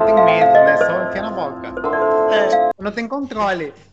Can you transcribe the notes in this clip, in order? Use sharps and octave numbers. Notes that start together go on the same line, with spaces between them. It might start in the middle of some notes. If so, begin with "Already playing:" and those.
Already playing: A2 F3 C4
F5
G5
F5
D#5
D5
C5
C5
D3 A3 C4 A#4
D5
C5
D5
F5